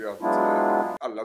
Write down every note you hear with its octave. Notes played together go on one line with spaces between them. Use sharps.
F#3 G#3 B3 D4 E4 F4